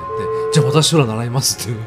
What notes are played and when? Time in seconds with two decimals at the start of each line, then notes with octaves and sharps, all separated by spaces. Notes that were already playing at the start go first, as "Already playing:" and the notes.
Already playing: C6
0.09 A4
0.24 A4
0.39 A4
0.55 A4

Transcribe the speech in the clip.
言ってじゃあ私フラ習いますっていう。